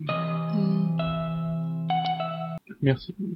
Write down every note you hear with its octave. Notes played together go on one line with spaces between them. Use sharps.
C3 E3 D#5
E5
F#5
F#5
E5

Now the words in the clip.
Hmm. Merci.